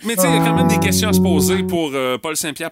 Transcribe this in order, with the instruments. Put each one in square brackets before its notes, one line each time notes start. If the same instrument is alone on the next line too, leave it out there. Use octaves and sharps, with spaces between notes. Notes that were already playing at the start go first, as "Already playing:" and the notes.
[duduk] F#3
[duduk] E3 [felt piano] C#4
[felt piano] F#2
F#2
F#3
F#4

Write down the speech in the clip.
Mais il y a quand même des questions à se poser pour euh, Paul Saint-Pierre